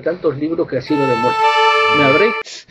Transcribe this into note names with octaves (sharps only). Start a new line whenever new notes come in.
A4
D5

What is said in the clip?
tantos libros que así lo demuestran. Me habréis